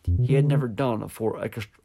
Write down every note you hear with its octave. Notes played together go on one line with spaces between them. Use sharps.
F2
B2
D3